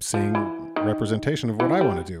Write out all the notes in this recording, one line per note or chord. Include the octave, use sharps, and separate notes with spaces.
F3
E3
D#3
E3
G3